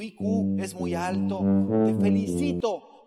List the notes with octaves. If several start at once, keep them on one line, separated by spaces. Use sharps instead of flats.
G2
F2
G2
G2
A2
G2
F2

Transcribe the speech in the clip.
IQ es muy alto, te felicito,